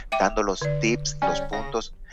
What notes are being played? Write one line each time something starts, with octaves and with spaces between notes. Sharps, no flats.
E5 G5 D6
D3 D5
G3 C#4
C#3 A#6